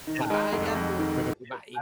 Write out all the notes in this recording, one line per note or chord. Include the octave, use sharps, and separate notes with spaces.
D#3
G#3
F1
F2
D#3